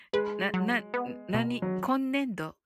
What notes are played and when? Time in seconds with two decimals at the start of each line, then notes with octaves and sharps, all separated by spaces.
0.13 G#3 B4
0.54 F#3
0.94 B3
1.34 B2
1.62 F#3